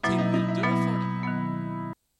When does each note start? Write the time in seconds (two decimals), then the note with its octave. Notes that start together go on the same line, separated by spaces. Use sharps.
0.03 B2 F#3 A#3 E4
0.18 D#4
0.34 D#4
0.48 E4
0.63 B2 F#3 B3 E4
1.23 D#3 F#3 B3